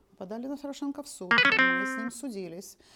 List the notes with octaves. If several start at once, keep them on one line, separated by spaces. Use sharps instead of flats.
A#3
B4
C#4
A4
C4